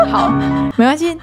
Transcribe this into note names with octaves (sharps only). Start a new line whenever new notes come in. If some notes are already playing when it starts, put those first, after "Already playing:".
Already playing: C#2 C#3
D6
C#2 C#3 C#6
B5